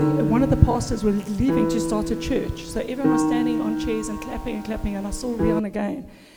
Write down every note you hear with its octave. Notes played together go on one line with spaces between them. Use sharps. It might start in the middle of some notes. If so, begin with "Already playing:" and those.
Already playing: D3 D#3
E3
D#3
E3